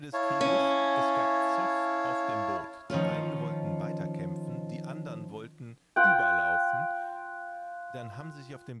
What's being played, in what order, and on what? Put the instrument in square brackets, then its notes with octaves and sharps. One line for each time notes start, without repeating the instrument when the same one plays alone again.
[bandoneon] E4 F5 A5 [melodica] C#5
[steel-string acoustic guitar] C#4
D#3 F3 C#4 F4
[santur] F4 F#5 G5